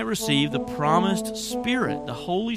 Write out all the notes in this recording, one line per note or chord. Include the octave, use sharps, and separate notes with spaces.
A3
B3
A3
B3
D3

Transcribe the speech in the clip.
receive the promised Spirit, the Holy